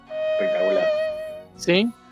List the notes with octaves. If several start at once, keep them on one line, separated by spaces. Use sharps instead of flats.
D#5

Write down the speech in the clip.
Espectacular. ¿sí?